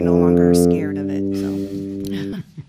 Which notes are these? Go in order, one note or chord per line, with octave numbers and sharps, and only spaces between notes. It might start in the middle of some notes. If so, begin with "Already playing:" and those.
Already playing: F2
G2
G2